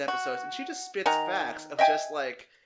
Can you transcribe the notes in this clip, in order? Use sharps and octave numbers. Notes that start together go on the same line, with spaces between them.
F#4
D#3 F#5 G#5 A#5
D#5 E5 G5 G#5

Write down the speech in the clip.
episodes and she just spits facts of just like,